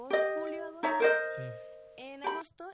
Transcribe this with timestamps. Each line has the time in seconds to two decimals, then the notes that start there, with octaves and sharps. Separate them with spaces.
0.10 G4 D#5
0.83 D#4 C#5 E5 A#5
1.00 A#4 C5 D#5
2.24 G4 B5